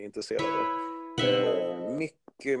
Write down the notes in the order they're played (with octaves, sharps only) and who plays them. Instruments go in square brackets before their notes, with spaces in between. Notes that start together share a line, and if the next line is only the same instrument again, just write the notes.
[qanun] E4 B4 C#5
[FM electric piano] B2 D#4 [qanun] C4 E5 F#5
[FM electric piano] A4 D#5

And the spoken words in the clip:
intresserade. Eh, mycket,